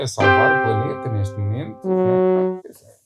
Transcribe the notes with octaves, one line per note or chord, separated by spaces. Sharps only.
C4 G4 C5
F#3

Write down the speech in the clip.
A salvar o planeta neste momento, não é? Pronto, se